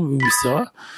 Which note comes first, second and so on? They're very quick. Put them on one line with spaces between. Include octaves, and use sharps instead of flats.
B6 B5 A6 G#6 D#6